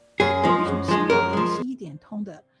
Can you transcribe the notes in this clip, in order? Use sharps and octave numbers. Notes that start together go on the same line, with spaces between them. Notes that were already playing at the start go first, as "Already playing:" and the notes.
F#2 G#4
F3 G#3
F#2
F3 G#3
F#2 A#4
F3 G#3